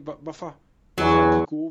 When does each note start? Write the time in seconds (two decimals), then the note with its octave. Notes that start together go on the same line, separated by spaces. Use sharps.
0.98 E2 F#3